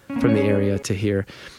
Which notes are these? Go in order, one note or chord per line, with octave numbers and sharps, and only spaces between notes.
C#4
A#3
C#4
C#5
G#4